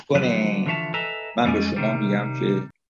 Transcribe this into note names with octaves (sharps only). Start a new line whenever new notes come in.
D3 F3 F#3 B4
D3 E3 F3 C#5 E5 A5
A4 B4 D#5 E5 G#5 A#5
F2 G3 G#3 C#4 D5 G#5
C3 D#3 G3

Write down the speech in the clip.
کنه من به شما میگم که